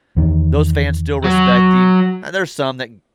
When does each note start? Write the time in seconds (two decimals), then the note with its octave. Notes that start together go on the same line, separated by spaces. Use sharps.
0.17 E2 D#3
1.24 F#3